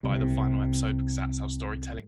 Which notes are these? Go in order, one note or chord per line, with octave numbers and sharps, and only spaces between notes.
C2 C3